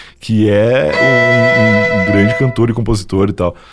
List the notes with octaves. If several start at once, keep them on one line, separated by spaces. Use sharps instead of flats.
B4 E5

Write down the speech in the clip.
que é um, um grande cantor e compositor e tal.